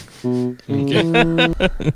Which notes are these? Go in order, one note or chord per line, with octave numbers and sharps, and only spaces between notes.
B2
C#3
E3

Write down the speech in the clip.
mingi